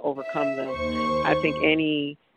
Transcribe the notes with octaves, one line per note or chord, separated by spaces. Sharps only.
E5
D#2 C5 C#6